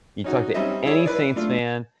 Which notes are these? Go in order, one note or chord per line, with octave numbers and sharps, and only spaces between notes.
C#4 D#4 F#4
G3 C4 C#4 D#4 D#5 E5
E4 G#4 C#5 D5
E4 B4 D5
A3 D4 F4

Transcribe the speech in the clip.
You talk to any Saints fan,